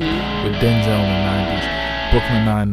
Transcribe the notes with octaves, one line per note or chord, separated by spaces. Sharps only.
D3 G#3
E2 D5
A3 C#4